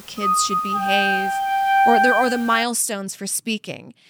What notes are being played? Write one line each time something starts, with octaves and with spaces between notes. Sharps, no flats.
D#6
G5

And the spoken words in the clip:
kids should behave or the or the milestones for speaking.